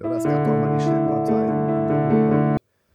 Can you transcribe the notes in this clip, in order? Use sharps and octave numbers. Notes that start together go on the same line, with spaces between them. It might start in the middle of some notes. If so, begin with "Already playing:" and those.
E4
D3
A3
D3
E4
D3
A3
D3
E4
D3
A3
D3